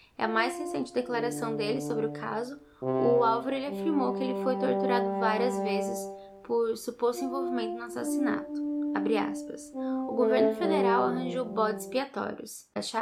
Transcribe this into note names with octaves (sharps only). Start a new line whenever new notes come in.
F4
D3
C3
G3
F4
D4
D4
C4
A3
G3
F3
G3